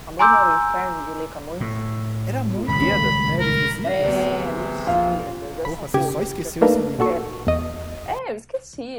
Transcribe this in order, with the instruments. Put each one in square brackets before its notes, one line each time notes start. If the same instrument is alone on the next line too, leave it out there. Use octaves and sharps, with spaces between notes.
[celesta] G#5 A#5 C6 D6 E6 G6
[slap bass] A2
[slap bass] D#1 C#2 C#3 [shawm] B5
[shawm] A#4
[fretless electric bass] D2 F#3 [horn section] C3 E3 G#4 [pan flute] B3
[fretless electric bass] A#1 F2 [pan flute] F4 [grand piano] F5
[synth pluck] B5
C#3 G4 G#6
A3 A#3 D4 D#4 A#4 B4
A#2 F#4 A4 C#6
E2 D#5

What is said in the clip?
Camões não era o inferno de ler Camões? Era muito. Lusíadas? Era os Lusíadas? É, Lusíadas. Porra, você só porra. esqueceu esse livro. É. É, eu esqueci.